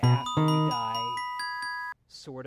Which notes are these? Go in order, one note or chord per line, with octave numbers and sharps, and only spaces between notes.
B2 B5
D#6
D#3
B5
B5
B5
B6
G#6
G#6